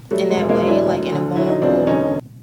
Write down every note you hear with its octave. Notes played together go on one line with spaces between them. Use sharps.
F#3 G3 A3
G#3
E1
G#3 A#3
F#3
D4 E4
D2
D3
F#3 E4
D#4
E1 C4 D4
D3 C#4 D#4